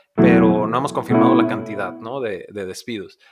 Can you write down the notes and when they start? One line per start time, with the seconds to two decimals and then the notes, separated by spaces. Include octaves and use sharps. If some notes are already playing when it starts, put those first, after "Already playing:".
0.18 E2 B2 F#3 A3 E4
1.10 B2 A3 C#4 E4